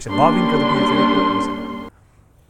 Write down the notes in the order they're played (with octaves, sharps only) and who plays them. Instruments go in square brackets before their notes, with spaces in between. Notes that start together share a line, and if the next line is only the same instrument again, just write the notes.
[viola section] G3 A#3 C#4 D4 C6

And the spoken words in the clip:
İşte Wawrinka'da bu yetenek yok mesela.